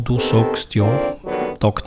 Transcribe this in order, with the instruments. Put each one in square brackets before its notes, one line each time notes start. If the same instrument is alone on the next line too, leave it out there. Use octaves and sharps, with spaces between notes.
[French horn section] D#3 B3 C4 G4 A4
D3 D#3 F3 A#3 C4 D4
D3 D#3 F#3 G3 B3 F#4